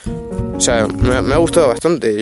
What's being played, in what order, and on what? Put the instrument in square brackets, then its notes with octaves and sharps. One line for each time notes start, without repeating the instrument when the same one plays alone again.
[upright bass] E3 [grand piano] A#3
[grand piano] F#3
[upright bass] A#2
[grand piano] C#4
[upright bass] G#2
[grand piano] C#4
[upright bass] A#2 [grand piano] C#4
[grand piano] A#3
[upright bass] B2
[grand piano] A#3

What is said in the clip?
O sea, me, ha gustado bastante.